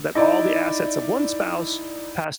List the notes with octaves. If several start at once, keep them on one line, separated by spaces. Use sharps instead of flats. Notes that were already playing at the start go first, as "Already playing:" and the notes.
D#4 E4 D5